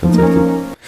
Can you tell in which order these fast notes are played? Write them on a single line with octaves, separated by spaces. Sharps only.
F3 D#4 A#3 A#4 C#4